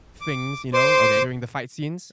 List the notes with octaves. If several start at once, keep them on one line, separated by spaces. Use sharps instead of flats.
D6
C5 C6 D6